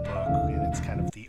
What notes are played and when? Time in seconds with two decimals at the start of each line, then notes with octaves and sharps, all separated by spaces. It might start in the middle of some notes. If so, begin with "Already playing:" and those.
Already playing: E1 D5
0.15 E5
0.26 D2 C#3 E3 A3 F5
0.60 E1 F5
0.95 C#3 F3